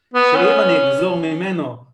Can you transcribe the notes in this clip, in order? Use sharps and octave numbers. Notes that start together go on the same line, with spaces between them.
B3
C#4